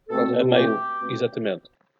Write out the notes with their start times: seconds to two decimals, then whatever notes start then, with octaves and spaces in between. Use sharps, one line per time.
0.09 B2 A3 C4 A4
0.54 B2 A3 C4 G4
0.98 B2 A3 C4